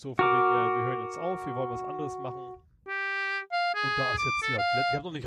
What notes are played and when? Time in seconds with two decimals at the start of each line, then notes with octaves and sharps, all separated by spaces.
0.19 F#4 A#4 D6
2.87 G4
3.52 F5
3.74 G#4
4.18 D6
4.42 A4
4.58 F5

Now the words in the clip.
so von wegen, äh, wir hören jetzt auf, wir wollen was anderes machen. Und da ist jetzt, ja, ich habe noch nicht